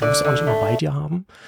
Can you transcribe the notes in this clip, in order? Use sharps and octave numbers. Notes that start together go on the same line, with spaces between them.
D3 D5
D3
A3